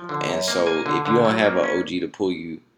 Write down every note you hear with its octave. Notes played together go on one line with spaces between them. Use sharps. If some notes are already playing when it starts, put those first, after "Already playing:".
Already playing: F3
D3
F#2
A#3
A#3 G#5
D3
D3
F#3
A#3
C#4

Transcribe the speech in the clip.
and so if you don't have an OG to pull you